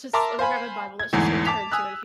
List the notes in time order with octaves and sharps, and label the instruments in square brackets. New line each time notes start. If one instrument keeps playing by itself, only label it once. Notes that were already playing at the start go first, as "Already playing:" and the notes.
[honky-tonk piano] A#4 E5 A5 A#5 C6 D6
C5 F5 G#5 B5
G#6
G1 E2 G#2 E3 A3
A5 D6 B6 F7
G#5 D#6 E6 F#6